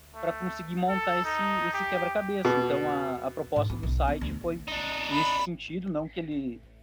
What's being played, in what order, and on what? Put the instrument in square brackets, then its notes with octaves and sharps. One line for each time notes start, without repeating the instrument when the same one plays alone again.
[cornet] A3
A4
D#4
G4
[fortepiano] B2
[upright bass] G#2
B3
B1
B3
D2
[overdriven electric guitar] D4 D#4
[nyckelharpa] B5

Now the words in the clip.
para conseguir montar esse, esse quebra-cabeça. Então a, a proposta do site foi nesse sentido, não que ele